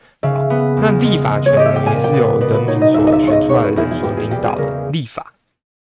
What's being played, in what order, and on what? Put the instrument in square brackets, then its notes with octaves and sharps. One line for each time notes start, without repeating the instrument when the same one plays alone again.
[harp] C#3 [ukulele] E5
[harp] B3
E2
G#3
G#3
[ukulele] C#5
[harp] G4 [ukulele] D#5
[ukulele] E5
G5
[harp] A#2 [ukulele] G#5
[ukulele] G5
[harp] B3
[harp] B2 [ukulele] B4
[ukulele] B4
[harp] D#4 [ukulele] C#5
[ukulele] D#5
[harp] C#2 [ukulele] E5
[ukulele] D#5
E5
[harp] G#3 [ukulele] C#5
[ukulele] D#5
[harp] B2 [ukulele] C#5
[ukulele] B4
[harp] E2 [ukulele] E4
[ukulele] E4
[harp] E2 [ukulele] G4
[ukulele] G#4
[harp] G3 [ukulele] G4
[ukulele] G#4
[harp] C#3 [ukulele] A#4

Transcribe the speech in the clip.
好，那立法权呢，也是由人民所选出来的人所领导的立法。